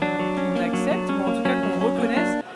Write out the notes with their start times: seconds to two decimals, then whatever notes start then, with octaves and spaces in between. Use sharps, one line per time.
0.02 F#3 D4
0.19 F#3
0.37 C#4
0.55 A#3
0.73 F#3
0.91 F#3
1.09 C#4
1.27 A#3
1.45 F#3 C#4
1.63 F#3
1.81 C#4
1.98 A#3
2.16 F#3 D4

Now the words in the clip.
accepte, ou en tout cas qu'on reconnaisse